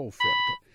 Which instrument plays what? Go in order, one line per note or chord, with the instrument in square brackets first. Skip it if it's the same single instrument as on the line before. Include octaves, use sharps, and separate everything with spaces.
[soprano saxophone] B5